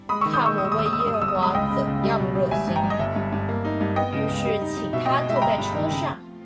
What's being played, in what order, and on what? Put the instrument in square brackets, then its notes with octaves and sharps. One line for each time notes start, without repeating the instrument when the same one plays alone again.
[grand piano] G#3 [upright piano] B5 D#6
[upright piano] C#6 E6
[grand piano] D#3
[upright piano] D#6 G6
[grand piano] G#3 [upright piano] C#6 E6
[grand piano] G#3 [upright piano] D#6
[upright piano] E6
[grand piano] D#2 [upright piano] D#6
[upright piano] E6
D#6
[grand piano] D#2 [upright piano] E6
[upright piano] D#6
[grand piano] G2 [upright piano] E6
[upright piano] D#6
[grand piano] G1 [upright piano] E6
[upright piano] D#6
E6
[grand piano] G#3 [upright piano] B5 D#6
[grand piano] C#2 [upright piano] D#5 G5
[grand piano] C#3
C#2
G3
B2
G3
[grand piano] G#1 [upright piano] E5 G#5
[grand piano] G2
[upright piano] G5 A#5
[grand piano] G2
[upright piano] D#5
[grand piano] G1 [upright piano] E5
[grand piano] G2
G2
A#3
D#4
G2
[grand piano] B3 [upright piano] D#5 G5
[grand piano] C#3
C#2
G3
D#4
D#4
[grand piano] B2 [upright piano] E5
[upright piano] D#5 G5
[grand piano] B2
[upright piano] D#5
[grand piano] G#3 [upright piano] E5
[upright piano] B5
[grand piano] G1 [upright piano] G5 A#5
[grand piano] G2
D#3
C#3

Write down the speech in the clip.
看我为耶和华怎样热心。”于是请他坐在车上，